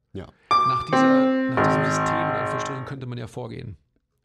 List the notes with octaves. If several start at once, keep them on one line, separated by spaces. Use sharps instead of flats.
D6
C4
G#1